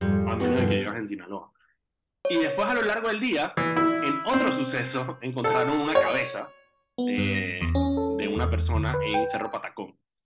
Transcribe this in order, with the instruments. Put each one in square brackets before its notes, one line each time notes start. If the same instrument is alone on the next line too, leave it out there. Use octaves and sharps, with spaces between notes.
[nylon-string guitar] F2 G#2 G3
F2 A3 B3 F#4 G4
E2 G2 D3 F3
[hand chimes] C#5
[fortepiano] E3
E4
C4
A4
C#5
[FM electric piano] B3
G2
A#6
E2
C#4
A4
A3
E2
D2
B4
G5